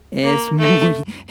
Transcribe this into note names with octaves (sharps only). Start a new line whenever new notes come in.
A#3
A3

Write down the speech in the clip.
Es muy,